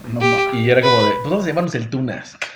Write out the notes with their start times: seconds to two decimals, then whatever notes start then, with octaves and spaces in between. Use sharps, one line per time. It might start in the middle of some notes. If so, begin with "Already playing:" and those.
0.21 G4
0.83 B4